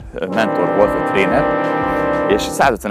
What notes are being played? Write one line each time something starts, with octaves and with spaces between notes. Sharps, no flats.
A#2 D#3 E3 G3 C4 D4